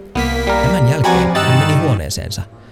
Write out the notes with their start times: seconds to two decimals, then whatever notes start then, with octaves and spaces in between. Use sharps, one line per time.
0.15 C2 A#3 B3 B6
0.47 G3 A#4
1.04 F3 C4 F#4 B4 D5 G#5 A#5
1.35 G2 D#3 D#4 G4 D#6 E6 F#6 A6